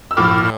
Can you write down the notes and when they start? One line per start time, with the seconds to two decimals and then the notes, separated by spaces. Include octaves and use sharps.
0.11 E6
0.17 A2 F3 D6 F6